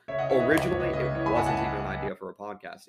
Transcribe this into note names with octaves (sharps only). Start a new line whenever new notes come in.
C#3 C#5 E5
D#5 F#5
E3 C#5 E5
B4 D#5
C#2
C#5
C#2
B4 D#5
C#3 B4 D#5
E3 C#5
G#5 B5
C#2 F#5 A5
F#5 A5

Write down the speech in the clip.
originally, it wasn't even an idea for a podcast.